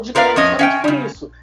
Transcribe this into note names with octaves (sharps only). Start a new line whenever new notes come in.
F4 A#4 B4 D5 F5
F2 C#4 D#5
C#4 F5 G5
C#3 G3